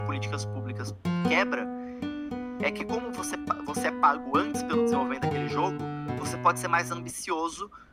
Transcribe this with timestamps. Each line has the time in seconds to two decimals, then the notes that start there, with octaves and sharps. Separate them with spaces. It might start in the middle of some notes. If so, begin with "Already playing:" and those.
Already playing: G#2
1.05 F3
1.25 B3
2.02 D4
2.31 B3
2.60 G#3
2.89 B3
3.18 D4
3.47 D4
3.68 D4
3.76 B3
4.34 D4
4.54 B3
4.73 A#3
4.92 B3
5.22 D#3
5.31 D3
5.50 D3
5.79 D3
6.08 B2
6.17 D3
6.25 B2